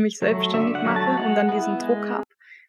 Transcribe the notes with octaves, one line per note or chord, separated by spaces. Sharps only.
F#3 A3
D3 E5
F#5
F#3 A3
A5
G#3 F#5
B3 E4
G#3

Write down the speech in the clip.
mich selbstständig mache und dann diesen Druck habe.